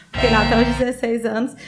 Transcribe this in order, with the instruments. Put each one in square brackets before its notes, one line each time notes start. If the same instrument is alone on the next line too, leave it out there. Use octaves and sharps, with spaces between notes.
[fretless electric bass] A#1 F#2 D3 [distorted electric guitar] F3 [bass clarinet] A#3 [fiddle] E5 G5